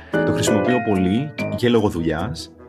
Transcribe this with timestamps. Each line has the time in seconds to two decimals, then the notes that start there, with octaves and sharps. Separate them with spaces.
0.13 E1 D#4 G#4 D5 F#6
0.47 D4 F4 G4 B4 C5 D5
0.66 F5 A#6 D#7
1.39 G#1 G#2 D7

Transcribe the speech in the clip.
Το χρησιμοποιώ πολύ και, και λόγω δουλειάς.